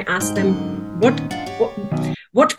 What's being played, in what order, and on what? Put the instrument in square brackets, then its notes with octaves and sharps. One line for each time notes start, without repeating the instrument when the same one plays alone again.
[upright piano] G#2 [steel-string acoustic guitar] G5
[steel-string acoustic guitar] F#2 D3 D#5
[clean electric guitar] A#2 D#3 B3 [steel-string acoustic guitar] C#4
[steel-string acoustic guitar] D4 F4 [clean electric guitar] F#5
[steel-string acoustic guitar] G4 C#5
[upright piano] B1 [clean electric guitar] D#3 B3